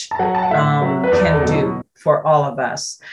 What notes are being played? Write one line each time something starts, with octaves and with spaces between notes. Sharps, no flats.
A5
F#3 F#5
A5
F#5
A2 E5
F#3
B4
E2 D5
A4
B2 F#3
E4